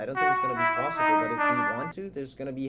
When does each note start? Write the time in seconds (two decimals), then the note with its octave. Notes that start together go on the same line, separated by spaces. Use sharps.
0.16 F#4
0.57 E4
0.98 D#4
1.38 D4